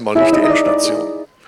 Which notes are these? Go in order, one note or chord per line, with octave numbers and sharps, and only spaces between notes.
E4 G#4 C#5 E5
D#4 D#5
D#5
D5
D5
E4 G#4 C#5